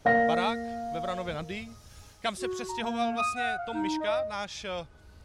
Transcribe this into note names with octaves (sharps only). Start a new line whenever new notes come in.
A#3 F5 A#6
F#4
A#5
A#3
D#6
F#5
F5
D#4
D#5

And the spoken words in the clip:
barák ve Vranově nad Dý, kam se přestěhoval vlastně Tom Miška, náš uh,